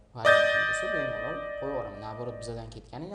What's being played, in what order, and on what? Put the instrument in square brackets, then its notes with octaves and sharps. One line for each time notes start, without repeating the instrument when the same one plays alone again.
[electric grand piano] D5 D#5 G6 A6